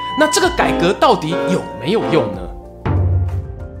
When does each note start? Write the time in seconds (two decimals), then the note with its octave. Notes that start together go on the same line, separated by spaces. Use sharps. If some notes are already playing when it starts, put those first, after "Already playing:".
Already playing: B5
0.59 F#2 D#3 G#3 C4 A5
0.94 A#5
1.30 C#3 F#3 A#3 C#4 A#5
2.00 A2 F3 A3 C4